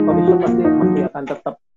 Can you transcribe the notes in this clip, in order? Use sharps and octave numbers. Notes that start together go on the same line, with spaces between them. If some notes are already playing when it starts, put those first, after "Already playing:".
Already playing: F3 G#3 D#4
F3
F#4
A#3
D#4
F#3